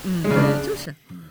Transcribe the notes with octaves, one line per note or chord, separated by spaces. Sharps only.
G#3
C#3
D4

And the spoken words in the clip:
嗯，对，就是，